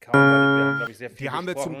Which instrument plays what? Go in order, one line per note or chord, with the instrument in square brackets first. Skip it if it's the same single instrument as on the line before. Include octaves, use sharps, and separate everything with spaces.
[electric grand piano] C#3 [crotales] F6